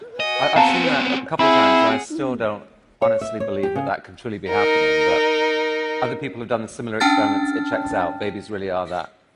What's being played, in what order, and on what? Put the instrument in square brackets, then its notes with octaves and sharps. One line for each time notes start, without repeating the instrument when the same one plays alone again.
[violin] F#4 G#5 [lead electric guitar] D#5
[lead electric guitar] B3 C4 [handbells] F5 A5 A#5
[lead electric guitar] C4 [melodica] E4 [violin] G#4 F#5 [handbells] B5
[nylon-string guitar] C#5
E5
C#5
G4
C#3
[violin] D#4 A#4
[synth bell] C#4 D4 G5 A5 F6 A6